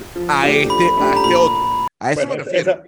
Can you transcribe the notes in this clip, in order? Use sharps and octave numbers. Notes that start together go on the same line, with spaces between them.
F3
A3 D4 G4
F3 B5
A3 D4 G4
A#5
A#2 B5